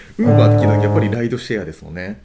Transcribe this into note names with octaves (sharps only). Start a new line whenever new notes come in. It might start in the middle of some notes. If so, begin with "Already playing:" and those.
A2 D3
G#2